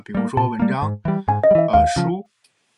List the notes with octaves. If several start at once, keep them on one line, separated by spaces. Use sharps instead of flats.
G3 A#3
A#2 A5
G3 A#3
G#2
E3 G3
G#2 G#5
D#5
G3
E3 E5
D#2 F5
C#3 F3